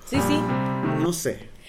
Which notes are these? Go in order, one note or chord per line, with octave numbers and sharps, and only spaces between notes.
A#1 A#2 G3
C3 G3 C4
C3 D#3 A3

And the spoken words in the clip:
Sí, sí. No sé.